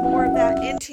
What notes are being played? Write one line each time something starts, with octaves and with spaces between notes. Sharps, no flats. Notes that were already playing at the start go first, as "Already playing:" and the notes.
Already playing: F#3 C#4 E4 F#5
F#5
E5